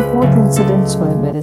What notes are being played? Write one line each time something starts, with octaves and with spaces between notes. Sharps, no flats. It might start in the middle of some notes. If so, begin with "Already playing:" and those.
Already playing: C#2 B4
C#3 F#3 A3
C#2 A4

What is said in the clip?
बहुत इंसिडेंट्स हुए मेरे